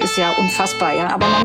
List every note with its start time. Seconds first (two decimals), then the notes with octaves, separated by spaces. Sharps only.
0.01 A4
1.21 G2 C5